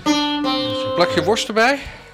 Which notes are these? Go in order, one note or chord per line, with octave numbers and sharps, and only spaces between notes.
D4
C4